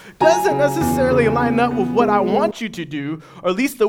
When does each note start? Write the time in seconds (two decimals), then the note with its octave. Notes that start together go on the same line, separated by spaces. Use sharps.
0.21 F#3 G#5 A#5
0.50 C#3
0.81 E2
1.10 C#3
1.40 B3
1.71 B3
2.00 G#3
2.30 G#3